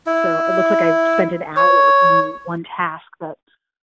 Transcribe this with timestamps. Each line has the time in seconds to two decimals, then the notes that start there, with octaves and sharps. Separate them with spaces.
0.06 E4
1.57 C#5